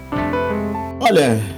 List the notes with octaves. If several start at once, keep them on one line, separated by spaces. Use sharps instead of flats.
D4
B4
G#3
A5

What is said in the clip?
Olha,